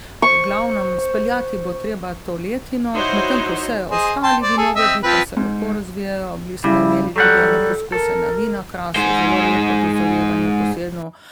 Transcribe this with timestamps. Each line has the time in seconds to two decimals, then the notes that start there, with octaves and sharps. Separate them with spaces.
0.22 C5 C#6
2.94 D#4 E4 F#4 C5 C#5
3.91 G#4 C5 D#5
4.23 G5 A5 C6
4.42 C5 D5
4.57 G#4 A4
4.75 C4 D#5 E5
5.03 F3 C4 B4
5.37 G#2
6.64 C#3 G3 E4
7.16 F#3 G3 A4 F#5
7.92 A4 A#4
8.96 G#2 C5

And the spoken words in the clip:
V glavnem speljati bo treba to letino, medtem ko vse ostali vinogradi pa se lepo razvijajo. Bili smo imeli tudi ene poskuse na vina krasu, zelo lepo dozorevanje, posebno